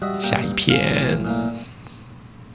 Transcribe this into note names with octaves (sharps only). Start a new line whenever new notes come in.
G3 F#4 D#5 E5
G2 A#3 G5
F5 G#5
B1 A2
A#2 E3 A#3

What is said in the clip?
下一篇，